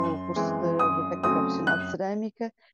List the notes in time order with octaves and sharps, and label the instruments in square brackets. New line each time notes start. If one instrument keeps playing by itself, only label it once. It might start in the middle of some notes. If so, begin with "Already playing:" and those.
Already playing: [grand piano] F#2 [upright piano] C6
[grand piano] E3 G#3 C4
[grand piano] F#2 [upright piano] D#6
[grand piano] C#3 F#3 A3 C4 [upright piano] D#6
[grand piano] F#2 [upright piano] F#6